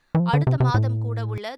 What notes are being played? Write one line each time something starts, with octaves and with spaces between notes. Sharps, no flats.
E3
F3
D3
C3
C3
A2